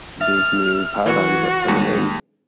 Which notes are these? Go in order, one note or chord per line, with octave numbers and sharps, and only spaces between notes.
E5 D#6 F6 A6
E3 F#4 F#5
D#2 G3 G#3 A#3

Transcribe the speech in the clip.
these new paradigms that are coming in.